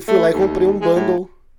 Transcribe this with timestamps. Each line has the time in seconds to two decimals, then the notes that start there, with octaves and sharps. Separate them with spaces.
0.08 A3
0.34 D#2
0.82 G#3
0.96 A2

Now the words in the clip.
fui lá e comprei um bundle.